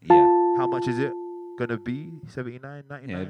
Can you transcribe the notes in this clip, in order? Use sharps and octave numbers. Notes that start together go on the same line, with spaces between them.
F4 A5